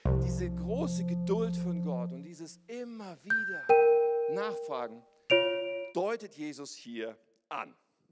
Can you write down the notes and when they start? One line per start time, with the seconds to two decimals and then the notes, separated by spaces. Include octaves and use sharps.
0.06 C2 F3
3.30 G6
3.69 A#4 G5 D#7
5.30 F4 C#5 D7 F7